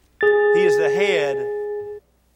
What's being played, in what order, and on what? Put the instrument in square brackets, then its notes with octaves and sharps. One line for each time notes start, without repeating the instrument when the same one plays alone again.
[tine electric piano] G#4 A6